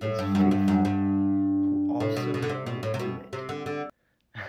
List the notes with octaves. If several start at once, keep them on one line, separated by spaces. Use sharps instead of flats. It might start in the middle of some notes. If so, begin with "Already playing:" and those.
A2
G2
F#2
G2
F#2
G2
A2
B2
B2
D3
C3
B2
A2
C3
B2
C3
D3
D3